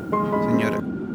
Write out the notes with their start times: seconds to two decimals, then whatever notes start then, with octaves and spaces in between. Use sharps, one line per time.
0.12 G#3 C6
0.32 G#3 B5
0.53 C4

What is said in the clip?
Señora,